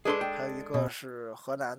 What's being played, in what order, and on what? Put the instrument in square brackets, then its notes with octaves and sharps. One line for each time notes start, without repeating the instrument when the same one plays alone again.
[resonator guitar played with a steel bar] G#3 D4 A4 [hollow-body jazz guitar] G#4 B4 C6
[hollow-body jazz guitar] G5
B2